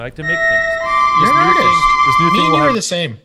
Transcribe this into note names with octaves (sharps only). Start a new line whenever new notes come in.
E5 A#6
C6 D6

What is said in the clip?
I like to make things. You're an artist. Thing, this new Me thing and you have, are the same.